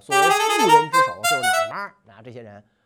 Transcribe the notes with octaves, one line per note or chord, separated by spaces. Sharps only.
G4
G4
G#4
A4
G#4
A4
A#4
C5
F5
F#5
E5